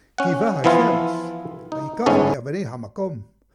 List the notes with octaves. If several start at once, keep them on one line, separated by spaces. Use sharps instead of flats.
C#4 F#5
E3 F3 B3 E4 F4
D#4
G1 G#2 B3 C#4 A4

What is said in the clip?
kiva hashemes, vayikach me'avnei hamakom,